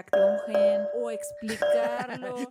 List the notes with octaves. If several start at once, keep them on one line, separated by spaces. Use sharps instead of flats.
D5
D5
D5